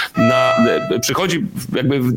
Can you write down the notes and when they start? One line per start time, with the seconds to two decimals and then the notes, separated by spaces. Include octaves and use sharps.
0.16 E5